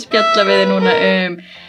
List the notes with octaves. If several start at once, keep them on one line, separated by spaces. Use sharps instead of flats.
E5
B4
A#4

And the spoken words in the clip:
spjalla við þið núna um,